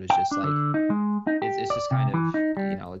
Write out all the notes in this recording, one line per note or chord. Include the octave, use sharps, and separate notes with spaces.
G5
D4
D3
D#4
G#3
D#4
G4
D5
C3
E3
D#4
G3